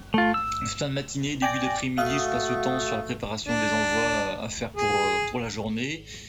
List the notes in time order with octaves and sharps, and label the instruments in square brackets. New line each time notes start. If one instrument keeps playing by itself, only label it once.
[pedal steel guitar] A3 F4
E6
[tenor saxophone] D5 [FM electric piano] G5 G#5 A#6
[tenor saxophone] A3 [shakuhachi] F#4 [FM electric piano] F5 D#6
[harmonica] D4
G#4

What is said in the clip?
fin de matinée, début d'après-midi, je passe le temps sur la préparation des envois à faire pour, pour la journée.